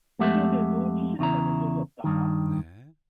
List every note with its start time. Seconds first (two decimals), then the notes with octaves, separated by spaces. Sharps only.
0.19 F2 G#3 A3 G4 E5 F#5
1.19 E2 C#3 E4 A#5
2.04 G2 D#3